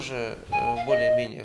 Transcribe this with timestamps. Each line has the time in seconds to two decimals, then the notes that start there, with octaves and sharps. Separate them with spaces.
0.52 G#5
0.76 F5
0.89 D#5